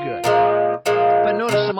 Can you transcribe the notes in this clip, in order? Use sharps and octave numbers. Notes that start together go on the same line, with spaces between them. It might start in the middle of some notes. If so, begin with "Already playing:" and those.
Already playing: F4
A#2 F3 G#3
A#2 F3 G#3
C3 F3 G#3